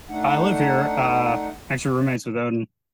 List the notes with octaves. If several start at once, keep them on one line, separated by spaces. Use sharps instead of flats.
A3 D4 D#4 F#5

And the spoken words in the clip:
I live here, uh actually roommates with Odin,